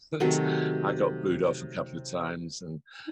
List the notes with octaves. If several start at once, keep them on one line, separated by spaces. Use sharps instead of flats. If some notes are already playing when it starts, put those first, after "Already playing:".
C3 D#3 F#3 A3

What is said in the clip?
And I got booed off a couple of times, and